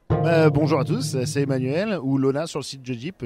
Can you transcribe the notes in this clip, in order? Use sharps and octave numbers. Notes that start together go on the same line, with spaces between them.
A2 D3 D#3 F3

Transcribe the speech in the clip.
Bah, bonjour à tous, c'est Emmanuel ou Lona sur le site de Jeep.